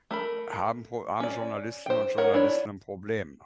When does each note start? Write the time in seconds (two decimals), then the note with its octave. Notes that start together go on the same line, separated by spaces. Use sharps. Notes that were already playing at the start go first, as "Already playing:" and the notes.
0.11 A3 A#4 B5
1.20 C#4 D5
1.86 C5 G5
2.18 A#4 C#5 F#5
2.33 D4 E4 C#5